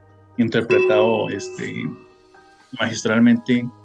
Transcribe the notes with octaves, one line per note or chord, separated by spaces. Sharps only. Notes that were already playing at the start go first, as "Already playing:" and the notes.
F#4 E7